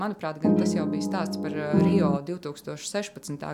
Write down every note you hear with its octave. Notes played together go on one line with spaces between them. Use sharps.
G2 F3 G#3 D#4
F2 D#3 G3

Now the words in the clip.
Manuprāt, tas jau bija stāsts par uh, Rio 2016.